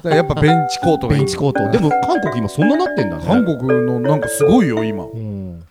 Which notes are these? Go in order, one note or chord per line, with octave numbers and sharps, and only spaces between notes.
G4 G5
B4 F#5
C#4
G4
C#4 D5
B4 F#5
D5
F#4 E5
D4 D5
E5
D5
E4 D5
B4
A4 D5
E4 C#5
D5
A4
E4 E5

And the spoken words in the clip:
とやっぱベンチコートがいいベンチコート。でも韓国今そんななってんだね。韓国のなんかすごいよ今。うん。